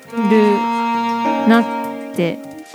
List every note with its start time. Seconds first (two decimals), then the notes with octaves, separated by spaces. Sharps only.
0.10 A#3 A#4
1.25 C#4 D#4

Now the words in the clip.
るなって